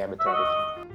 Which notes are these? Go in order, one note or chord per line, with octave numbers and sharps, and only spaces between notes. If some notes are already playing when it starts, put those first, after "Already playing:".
E5
F#4
D#5